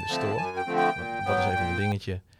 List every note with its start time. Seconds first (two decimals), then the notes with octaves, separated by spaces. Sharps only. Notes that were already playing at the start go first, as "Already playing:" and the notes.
Already playing: A5
0.08 D3 F3 A3 C4
0.38 F#2 G#5
0.57 G5
0.67 D3 F3 A3 C4
0.76 G5
0.96 A#2
1.25 F#3 B3
1.54 A#2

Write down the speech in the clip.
de store. Want dat is even een dingetje